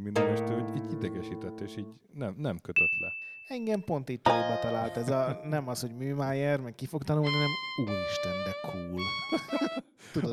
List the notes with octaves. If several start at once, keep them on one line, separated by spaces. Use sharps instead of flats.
A2 A#3 D#4
E7
F3 D#5 G#5 A#5
C6
D5
C#6
E5